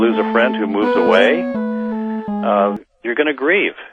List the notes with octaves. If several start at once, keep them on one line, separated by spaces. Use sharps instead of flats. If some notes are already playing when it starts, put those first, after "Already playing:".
Already playing: A3
A4
B3 B4
B3
A3
B3 C#5
A3 B4
A4
G#3 G#4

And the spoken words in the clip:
lose a friend who moves away, uh, you're going to grieve.